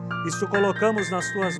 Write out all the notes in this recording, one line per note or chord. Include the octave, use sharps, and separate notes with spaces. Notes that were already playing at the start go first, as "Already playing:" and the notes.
Already playing: A#2 F3
D6 F6
D#6 G6
F6 A6
G6 A#6
A6 C7
G6 A#6
F3 A6 C7